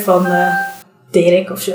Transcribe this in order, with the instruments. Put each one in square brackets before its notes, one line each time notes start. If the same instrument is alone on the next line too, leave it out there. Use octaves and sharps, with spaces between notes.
[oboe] G5